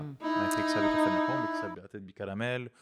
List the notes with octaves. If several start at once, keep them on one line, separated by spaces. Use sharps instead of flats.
D#4 E4